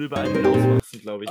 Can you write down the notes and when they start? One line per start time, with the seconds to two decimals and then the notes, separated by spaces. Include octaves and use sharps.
0.16 D#4 C#5
0.25 C5
0.34 C4 A#4
0.44 G4
0.54 A#2